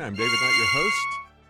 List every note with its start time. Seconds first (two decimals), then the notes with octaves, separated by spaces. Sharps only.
0.20 C#6 F6 C7